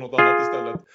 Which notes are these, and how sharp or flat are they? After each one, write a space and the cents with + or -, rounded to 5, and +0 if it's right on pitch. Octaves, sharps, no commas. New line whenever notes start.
F4 +5 G#4 +0